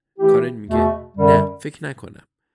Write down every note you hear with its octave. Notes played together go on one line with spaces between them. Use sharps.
E3 A3 E4 G4
E2 B2 A3
F#2 D3 G3